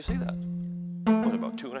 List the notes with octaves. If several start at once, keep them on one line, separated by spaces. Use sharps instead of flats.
F3
A3
A#3